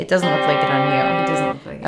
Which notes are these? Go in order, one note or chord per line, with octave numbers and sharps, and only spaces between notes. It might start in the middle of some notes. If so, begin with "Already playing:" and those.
G3 C4